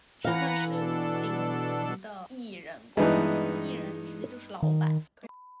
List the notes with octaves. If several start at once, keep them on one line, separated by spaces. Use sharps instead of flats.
E3 B4 F5 F#5 A#5
B2 D4 A4
G2 E3 G#3 B3 D#4
D#3